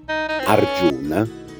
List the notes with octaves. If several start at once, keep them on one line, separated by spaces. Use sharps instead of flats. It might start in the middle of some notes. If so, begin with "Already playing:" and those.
D#4
D#4
C4
C#4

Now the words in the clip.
Arjuna,